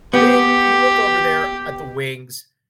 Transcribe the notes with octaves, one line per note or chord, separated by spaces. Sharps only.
B3 G4